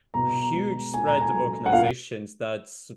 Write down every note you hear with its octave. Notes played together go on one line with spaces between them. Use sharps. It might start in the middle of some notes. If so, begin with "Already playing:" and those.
B2 A#5
G#3
A#2 G#5
A#5
G#5
F#3
F#5
A#2 F5